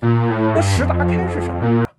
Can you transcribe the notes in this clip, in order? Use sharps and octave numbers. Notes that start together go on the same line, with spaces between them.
A#2
A2
G2
E2
F2
F2
A#2